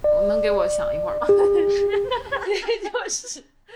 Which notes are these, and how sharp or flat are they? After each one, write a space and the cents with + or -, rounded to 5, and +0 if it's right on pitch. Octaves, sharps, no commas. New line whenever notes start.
D5 +30
G4 +45